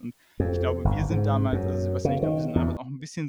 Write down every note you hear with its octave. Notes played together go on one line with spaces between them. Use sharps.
F2
G1
G#2
F#2
C#3
D#3
E2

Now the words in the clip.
Und ich glaube, wir sind damals, also Sebastian, ich glaube, wir sind damals auch ein bisschen